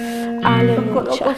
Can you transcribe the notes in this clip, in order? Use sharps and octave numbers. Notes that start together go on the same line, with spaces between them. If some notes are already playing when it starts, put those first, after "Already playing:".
Already playing: A#3
B2 F#3